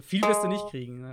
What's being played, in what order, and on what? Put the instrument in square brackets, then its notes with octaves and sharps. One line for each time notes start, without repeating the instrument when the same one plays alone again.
[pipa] G#3